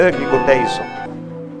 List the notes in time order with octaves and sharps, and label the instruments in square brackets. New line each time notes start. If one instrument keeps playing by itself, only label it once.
[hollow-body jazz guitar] C#3 E3 G3 B3 F#4 [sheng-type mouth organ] F#5
[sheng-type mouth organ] A5
A5
G5
F#5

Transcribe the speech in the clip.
el que usted hizo.